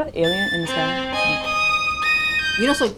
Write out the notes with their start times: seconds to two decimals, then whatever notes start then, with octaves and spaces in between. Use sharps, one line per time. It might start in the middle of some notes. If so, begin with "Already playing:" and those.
0.24 A6
0.66 C4
1.13 D#5 G#5
1.44 D#6
2.02 A#6 D#7
2.41 G6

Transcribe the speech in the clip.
An alien in the sky? Like, You know, so